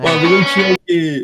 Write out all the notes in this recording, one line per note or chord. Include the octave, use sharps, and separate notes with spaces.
B3
C#4
C#4
B3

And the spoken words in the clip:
Uma vez eu tinha o quê?